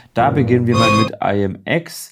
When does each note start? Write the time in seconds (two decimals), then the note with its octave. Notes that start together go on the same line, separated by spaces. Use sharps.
0.19 B1 G2 A#2 E3
0.74 A1 G#2 C3 E3 C5 C#6 D#6